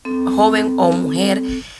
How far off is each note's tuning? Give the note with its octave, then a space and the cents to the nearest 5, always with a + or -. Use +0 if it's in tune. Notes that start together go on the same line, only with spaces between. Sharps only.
C4 -20 A4 +0